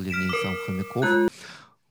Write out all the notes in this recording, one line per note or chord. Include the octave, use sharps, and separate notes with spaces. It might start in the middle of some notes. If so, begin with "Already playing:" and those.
F6 B6 D7 E7
A#4 D6
G#3 F4 F#6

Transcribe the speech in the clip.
ли в ней сам Хомяков